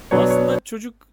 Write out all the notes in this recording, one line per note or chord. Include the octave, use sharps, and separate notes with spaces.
B2 F#3 B3 D4 C#5
C#5